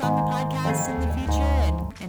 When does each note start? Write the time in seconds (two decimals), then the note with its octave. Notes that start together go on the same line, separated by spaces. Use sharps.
0.03 G#2 D#3
0.65 F2 A3 G#4
0.97 D#2
1.26 D2 G#2 D#4